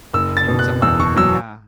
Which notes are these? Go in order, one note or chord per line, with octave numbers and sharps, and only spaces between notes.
F#1 E6
A6
B2
F#6
E2 E6
C#6
F#3 E6